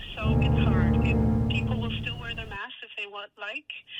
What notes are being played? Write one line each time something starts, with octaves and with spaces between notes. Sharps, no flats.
A1 D2 B2 A#3